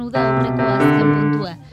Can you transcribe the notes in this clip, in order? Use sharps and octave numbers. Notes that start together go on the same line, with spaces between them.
C3
B2
C3
D3
D3